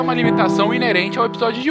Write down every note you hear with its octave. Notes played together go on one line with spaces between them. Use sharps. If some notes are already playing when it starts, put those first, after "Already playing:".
Already playing: E3
E3 G3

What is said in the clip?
uma limitação inerente ao episódio de